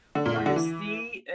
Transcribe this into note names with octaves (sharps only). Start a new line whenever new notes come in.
D3
A#2
E2
D3
E3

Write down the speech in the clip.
on le sait,